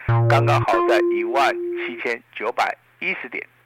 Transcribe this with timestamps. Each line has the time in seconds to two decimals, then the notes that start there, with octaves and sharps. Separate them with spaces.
0.09 A#2
0.73 F4